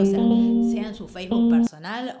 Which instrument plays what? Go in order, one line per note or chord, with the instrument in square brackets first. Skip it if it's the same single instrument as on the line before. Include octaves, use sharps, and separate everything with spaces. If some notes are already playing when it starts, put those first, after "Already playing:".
Already playing: [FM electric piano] G3
A#3
A#3
A#3